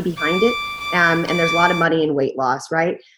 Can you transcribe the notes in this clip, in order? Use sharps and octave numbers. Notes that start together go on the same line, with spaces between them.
D6
D6
D6